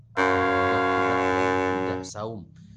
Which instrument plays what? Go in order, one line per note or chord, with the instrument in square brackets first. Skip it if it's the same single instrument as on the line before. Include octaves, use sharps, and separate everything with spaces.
[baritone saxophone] F#2 [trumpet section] C5 C#5 F5